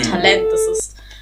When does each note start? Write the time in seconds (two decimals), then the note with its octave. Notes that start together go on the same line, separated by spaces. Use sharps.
0.01 D#4
0.12 F4
0.23 A4